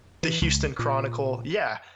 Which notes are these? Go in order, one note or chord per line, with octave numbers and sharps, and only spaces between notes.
E3
C#2
A#2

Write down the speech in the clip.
the Houston Chronicle. Yeah,